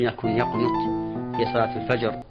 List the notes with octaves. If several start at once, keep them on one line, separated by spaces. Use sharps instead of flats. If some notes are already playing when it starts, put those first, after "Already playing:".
C3 F3 F5
A5
A2 E3 C6
B5
A5
A2 E3
B2
A5
B2 G5
G5
A2 E3 F5
G5
B2 F5